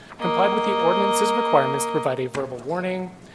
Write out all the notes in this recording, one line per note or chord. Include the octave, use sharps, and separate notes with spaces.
A#3 D#5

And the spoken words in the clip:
complied with the ordinance's requirements to provide a verbal warning,